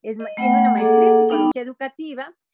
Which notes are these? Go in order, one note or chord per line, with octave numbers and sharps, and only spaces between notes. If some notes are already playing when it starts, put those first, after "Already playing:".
D#5
A3 B3 F#5 G5
A#3 G#4 A4 D#5 F#5 D6
B3 D4 D#4 G5